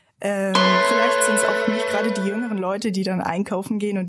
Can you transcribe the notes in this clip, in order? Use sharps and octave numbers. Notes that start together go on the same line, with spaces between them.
A3 B4 C#5 C6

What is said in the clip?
ähm, vielleicht sind es auch nicht gerade die jüngeren Leute, die dann einkaufen gehen und